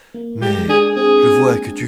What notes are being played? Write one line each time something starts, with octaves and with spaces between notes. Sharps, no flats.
A#3
G#3 G4
D4 G#4
C4 G#4